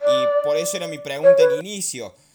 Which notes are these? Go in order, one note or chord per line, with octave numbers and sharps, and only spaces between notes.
D5
C#5
B4